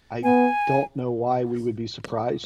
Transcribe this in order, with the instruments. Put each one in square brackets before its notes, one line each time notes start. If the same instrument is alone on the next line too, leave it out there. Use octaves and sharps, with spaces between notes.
[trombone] B3 [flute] G#5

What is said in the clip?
I don't know why we would be surprised.